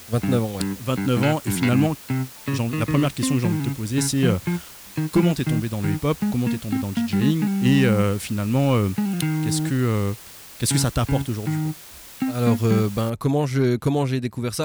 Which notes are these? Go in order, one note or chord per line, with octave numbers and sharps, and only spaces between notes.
G2
G2
G2
G#2
A#2
G2
F2
G2
G#2
C3
C#3
D#3
D#3
C#3
C4
F3
D#3
C#3
C#3
F3
F3
D#3
G3
F3
D#3
D#3
G#3
A#3
C4
A#3
G3
G#3
G#3
G3
G#3
G3
F3
D#3
C#3
C#3
D#3
C4
A#3
G3